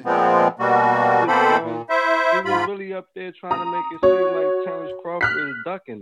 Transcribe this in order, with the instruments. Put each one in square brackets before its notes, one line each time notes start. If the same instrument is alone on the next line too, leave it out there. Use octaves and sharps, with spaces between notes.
[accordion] A#2 F3 G#3 B3 C4
B2 G3 A#3 F#4
B2 A#3 C4 A4 C5 B5
A#2
E4 C5 E5
G#2 F4 B5
[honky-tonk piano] A#5 D#6
F#4 C#5
F6 F#6 B6